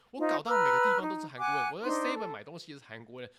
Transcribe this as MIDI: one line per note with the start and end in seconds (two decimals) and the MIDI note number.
0.18 0.37 63
0.18 0.37 65
0.18 0.37 72
0.46 0.98 71
0.46 0.98 82
0.46 0.98 88
0.46 0.98 89
1.01 1.25 63
1.39 1.68 78
1.39 1.68 80
1.39 1.68 86
1.39 1.68 90
1.83 2.14 62
1.83 2.14 63
1.83 2.14 72
1.83 2.14 84
2.14 2.33 69